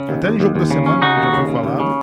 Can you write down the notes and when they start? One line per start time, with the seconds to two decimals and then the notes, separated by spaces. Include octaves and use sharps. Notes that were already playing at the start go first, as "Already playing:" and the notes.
Already playing: C#3
0.09 D#2
0.24 D#2
0.40 D#2
0.55 D#2
0.71 C#3
0.86 C#4
1.02 C#3 D#4 F#4
1.17 D#2
1.33 C#3
1.48 C#3
1.64 D#2
1.80 C#3